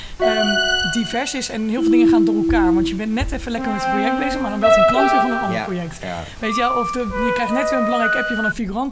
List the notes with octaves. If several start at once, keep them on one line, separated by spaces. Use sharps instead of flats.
F#4 E5 F#5 F#6
E4
C4
E5
G4
D6
B4
D#5
F#6